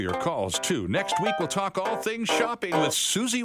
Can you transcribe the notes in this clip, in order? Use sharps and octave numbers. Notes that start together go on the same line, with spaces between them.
F3 C4
C3 G3
C3 G3
F5 A5
D#5 G5
C3 G3
C3 G3 A#3
C3 D#3 G3 C4
C3 D#3 G3 C4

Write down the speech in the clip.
your calls, too. Next week, we'll talk all things shopping with Susie